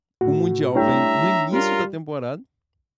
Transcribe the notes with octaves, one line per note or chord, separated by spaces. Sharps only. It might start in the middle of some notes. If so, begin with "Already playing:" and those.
A2 F#4
G3 A3 D4 E4 C#5 E5 G5 A#5
G3 F4 A#4